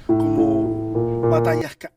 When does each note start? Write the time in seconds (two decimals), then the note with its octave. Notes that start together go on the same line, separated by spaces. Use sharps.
0.09 A2
0.38 A2
0.66 A2
0.95 A#2
1.23 A#2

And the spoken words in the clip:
como batallas